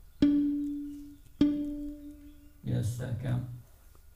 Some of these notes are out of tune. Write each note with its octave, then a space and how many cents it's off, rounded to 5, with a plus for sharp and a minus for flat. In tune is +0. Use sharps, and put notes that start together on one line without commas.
D4 -25
D4 -5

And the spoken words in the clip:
Yes, I can.